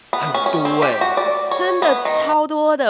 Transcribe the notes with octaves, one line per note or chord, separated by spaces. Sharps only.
B3
C#4
C#4
C4
G4
F#4
D5
C#5
B3
D#3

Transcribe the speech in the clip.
很多哎、真的超多的。